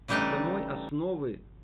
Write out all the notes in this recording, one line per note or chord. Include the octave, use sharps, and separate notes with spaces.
C#3 E3 G3 A3 D4 D#4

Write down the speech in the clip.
самой основы